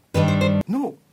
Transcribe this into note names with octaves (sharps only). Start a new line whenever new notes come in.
G2 D#3 G3 D4 B4
C5
C5